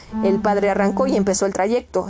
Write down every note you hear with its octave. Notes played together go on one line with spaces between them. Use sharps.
A3
G3
G3